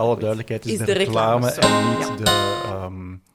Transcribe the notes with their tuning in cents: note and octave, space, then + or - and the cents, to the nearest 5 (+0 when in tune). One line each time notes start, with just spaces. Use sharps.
G#3 +0 C4 +0 D#4 -15
F4 +0 D#5 +0 F#5 +0